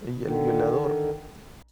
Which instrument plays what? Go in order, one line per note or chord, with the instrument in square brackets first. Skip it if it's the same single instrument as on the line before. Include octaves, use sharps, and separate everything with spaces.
[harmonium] D3 D#3